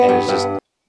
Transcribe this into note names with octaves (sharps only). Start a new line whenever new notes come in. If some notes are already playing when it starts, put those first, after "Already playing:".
Already playing: B3
G2
G2